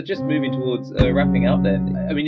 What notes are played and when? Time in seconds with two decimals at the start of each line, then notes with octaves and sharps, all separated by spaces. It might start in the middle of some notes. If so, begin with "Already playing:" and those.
0.14 C#3 C4
0.99 C2 C#3 F#3 C#4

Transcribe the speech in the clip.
just moving towards uh, wrapping up. Then, I mean,